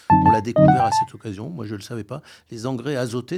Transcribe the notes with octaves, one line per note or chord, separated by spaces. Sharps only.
F#2 D3 F#3 C4 D#4 A5
A5
F#2 D3 F#3 C4 D#4 D#5
F#5
G5
A5